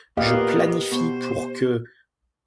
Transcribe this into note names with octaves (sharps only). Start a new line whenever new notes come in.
A#2 B3 G4 A#4 D#5 F5
B2 C5